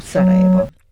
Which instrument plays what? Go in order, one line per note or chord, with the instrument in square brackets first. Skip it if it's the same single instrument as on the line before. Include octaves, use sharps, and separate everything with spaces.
[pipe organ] F#3